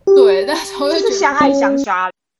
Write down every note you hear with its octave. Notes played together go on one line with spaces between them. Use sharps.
G4
C#4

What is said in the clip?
对，但是就是相爱相杀。